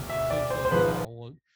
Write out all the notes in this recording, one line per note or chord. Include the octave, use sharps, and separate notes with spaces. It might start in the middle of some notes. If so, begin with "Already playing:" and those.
Already playing: E1 D2
E5
D5
C5
C5
G#1 G#2 F3 B4